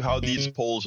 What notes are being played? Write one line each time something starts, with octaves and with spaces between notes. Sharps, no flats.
F#1
B2
C#3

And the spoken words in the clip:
how these polls